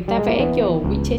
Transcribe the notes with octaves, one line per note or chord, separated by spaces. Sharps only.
G3
G#3
A#3
E3 B3
C#2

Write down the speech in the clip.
ta vẽ kiểu bị che